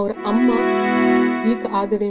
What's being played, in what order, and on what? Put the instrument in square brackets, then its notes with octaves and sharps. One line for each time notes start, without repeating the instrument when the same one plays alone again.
[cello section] G#3 B3 E4 F#4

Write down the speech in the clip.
ஒரு அம்மா வீக் ஆகவே